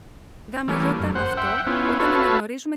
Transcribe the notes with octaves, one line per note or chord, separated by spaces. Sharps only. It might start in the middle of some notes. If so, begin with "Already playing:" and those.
E3 G3 A3 A#3 C#4
F#2
C5 F#5
E5 F#5 G5
B3 C#4 E4 F4
F#4 A4 B4 C#5 E5 F5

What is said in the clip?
Γάμα γιώτα αυτό, όταν αναγνωρίζουμε